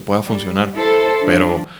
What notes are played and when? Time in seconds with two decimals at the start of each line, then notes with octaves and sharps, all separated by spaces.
0.23 G3
0.74 E4 A4 C5
1.22 F3 D4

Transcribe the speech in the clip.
pueda funcionar, pero